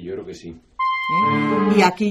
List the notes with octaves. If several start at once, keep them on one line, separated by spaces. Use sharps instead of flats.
C6
A2 D3
G3 G#4